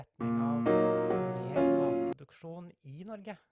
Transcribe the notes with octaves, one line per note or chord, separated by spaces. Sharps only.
A#2
F#3 A#3 D#4
F#3
C#4 F4